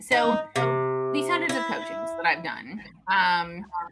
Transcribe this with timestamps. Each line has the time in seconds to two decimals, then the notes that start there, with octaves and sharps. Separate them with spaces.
0.12 D#4
0.56 C3
1.49 E4